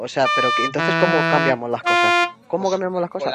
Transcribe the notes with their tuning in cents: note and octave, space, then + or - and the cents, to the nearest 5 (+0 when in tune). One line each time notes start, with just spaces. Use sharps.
D5 +30
E3 +0
F4 +0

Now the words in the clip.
O sea, pero que entonces cómo cambiamos las cosas? ¿Cómo Pues, cambiamos las Con cosas?